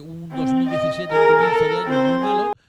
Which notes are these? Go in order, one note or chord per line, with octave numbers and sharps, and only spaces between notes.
C4
D#5
G#4 A#4
A4 A#4
C4 C5
G#4